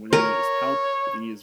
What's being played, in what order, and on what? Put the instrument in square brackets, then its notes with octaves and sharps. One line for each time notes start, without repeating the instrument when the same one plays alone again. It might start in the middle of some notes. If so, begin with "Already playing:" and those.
[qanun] A#4 [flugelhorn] C#5